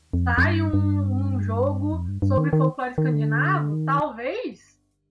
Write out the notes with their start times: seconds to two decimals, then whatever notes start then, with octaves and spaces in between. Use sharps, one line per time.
0.13 F2
0.38 F2
0.45 G2
0.73 G2
1.93 F2
2.08 G2
2.22 G2
2.37 D#3
2.53 D#3
2.98 D#3
3.13 D3
3.72 D#3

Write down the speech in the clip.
sai um, um jogo sobre folclore escandinavo, talvez